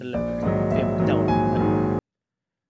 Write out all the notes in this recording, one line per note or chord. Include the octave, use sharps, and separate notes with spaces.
A#1 D5
G#2 D#3 F#3 D#5
A#1 E5
G#2 D#3 F#3
A#1 G#5
G#2 D#3 F#3